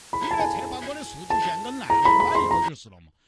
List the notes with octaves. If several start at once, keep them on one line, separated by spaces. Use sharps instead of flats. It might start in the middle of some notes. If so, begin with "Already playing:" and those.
B5
A#5
A5
G#5
A5
A#5
B5
B5
C6
A#5